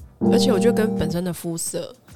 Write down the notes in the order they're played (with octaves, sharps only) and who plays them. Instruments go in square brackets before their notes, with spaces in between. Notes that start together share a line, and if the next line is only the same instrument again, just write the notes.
[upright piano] A#2 G3 A#3 F4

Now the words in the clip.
而且我觉得跟本身的肤色，